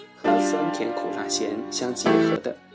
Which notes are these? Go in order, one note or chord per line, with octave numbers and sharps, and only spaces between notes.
G3 D4 F4
E3 A3 E4 G4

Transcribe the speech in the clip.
和酸甜苦辣咸相结合的